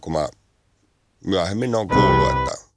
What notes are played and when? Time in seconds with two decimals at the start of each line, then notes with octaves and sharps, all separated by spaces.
1.90 C2 C3 B4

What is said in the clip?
kuin mä myöhemmin on kuullut, että,